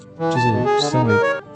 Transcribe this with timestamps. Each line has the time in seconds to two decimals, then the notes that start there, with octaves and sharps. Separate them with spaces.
0.19 E3
0.36 A5
0.51 B2
0.65 G#4
0.79 D3
0.92 D#4
1.08 A#4
1.22 C#5